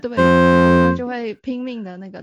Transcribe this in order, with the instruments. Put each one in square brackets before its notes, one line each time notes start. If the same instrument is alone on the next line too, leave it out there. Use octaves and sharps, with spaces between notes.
[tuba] F2 [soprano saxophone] C5